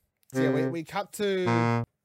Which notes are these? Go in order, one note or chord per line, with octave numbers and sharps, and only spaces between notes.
C3
A#2